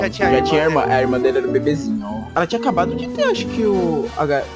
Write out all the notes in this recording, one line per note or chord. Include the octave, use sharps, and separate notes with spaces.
E2 D3 G4
A#4
A#2 G4
F#4
E4
F#4
A#2 D4
C#4
E2 B2
A#3
E2 C#3 E3 A#3
B3
A#3
G2 D3 B3
B3
A#3